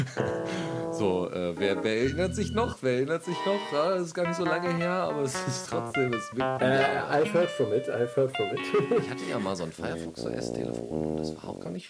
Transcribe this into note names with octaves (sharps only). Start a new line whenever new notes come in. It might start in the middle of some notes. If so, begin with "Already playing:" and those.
B1 A2 E3
C#4 D#4 G#4 A#4
E2 B2 F#6
A3 D#4 G4 A#4 B5 A#6
E4
F3
C4
E5
A3
F#3
A#2
F5
D5
C3
A4
G#4
G#3
D5
F5
C#4 F#4
E2
A#1
D#2
F#1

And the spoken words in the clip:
so, äh, wer, wer erinnert sich noch? Wer erinnert sich noch? Ja, das ist gar nicht so lange her, aber es ist trotzdem, es wirkt Äh. I've heard from it, I've heard from it. Ich hatte ja mal so ein Firefox OS Telefon und das war auch gar nicht